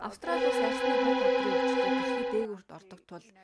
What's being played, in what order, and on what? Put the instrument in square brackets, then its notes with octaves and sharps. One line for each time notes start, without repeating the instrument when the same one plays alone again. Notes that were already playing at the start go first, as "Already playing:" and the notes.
[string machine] C4 B4 G#5